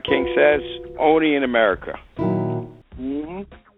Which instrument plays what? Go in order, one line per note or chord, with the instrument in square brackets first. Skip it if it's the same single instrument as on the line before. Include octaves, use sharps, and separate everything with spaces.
[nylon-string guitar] F4 F#4 B4
A#2 D#3 F#3 A#3 D#4 E4